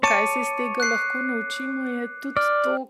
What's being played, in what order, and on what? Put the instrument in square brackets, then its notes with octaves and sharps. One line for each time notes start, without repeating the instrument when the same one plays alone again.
[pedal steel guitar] C#5 A5 [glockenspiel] D6 C#7 D#7
[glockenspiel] F#6 C7
[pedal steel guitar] D5 [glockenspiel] F6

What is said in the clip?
kaj se iz tega lahko naučimo, je tudi to,